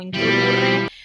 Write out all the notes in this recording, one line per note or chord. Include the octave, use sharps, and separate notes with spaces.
B2 F3 G3 E4